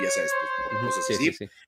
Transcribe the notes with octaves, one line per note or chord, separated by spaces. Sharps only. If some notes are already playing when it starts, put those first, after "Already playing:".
Already playing: C#5
C5
C5